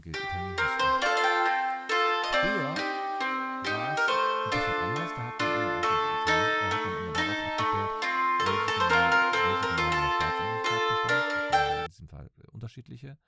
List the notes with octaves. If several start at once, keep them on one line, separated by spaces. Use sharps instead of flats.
G4
C4 A#4
C5
F4 A4 D5
F5
G5
C4
F4 A4
D#5
C4 D5
D#4 G4
C4
D#4 G4
A#4
A3 C5
D4 F4 A4
A3
D4 F4 A4
A3 A4
D#4 A4
A3
D#4 A4
A3
C4 F4
A4
A3 A#4
A4
C5
C4 F4 A#4
A#4
C4 A4
A#4
F4 A4
A4
C4
F4 A4
D4 A#4
A#4
A4 G5